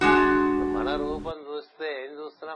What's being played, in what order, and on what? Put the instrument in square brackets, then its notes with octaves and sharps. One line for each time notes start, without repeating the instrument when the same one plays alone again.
[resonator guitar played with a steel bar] G#3 D4 F#4